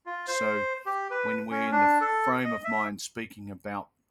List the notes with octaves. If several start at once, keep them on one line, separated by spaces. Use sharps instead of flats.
F4
C5
G4
B4
C#4
D4
A4
D#5
E5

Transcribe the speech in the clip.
So when we're in the frame of mind speaking about